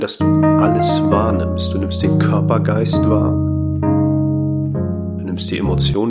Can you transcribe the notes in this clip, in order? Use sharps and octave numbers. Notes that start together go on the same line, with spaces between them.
F#2 D#3 G#3 D#4 D#5
D#4 D#5
F4 F5
F5
D#4 D#5
F2 F3 G#3 C#4 C#5
G#2 D#3 F#3
F2 C#3 G#3 D#4 D#5
F#2 C#3 G#3 D#4 D#5
F#2 F3 G#3
C#2 C#3 F3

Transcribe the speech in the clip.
dass du alles wahrnimmst. Du nimmst den Körpergeist wahr. Du nimmst die Emotion,